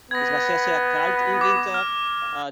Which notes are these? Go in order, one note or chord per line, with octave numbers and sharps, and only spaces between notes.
B3 G#6 A#6
D6
F6